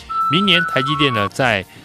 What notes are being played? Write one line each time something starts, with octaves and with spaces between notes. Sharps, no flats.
E6
F#6
E6
E6
C#6
C#6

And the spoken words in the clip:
明年台积电呢，在